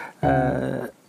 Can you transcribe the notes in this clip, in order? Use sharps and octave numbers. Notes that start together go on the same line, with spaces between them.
C#2 F#5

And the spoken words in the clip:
uh,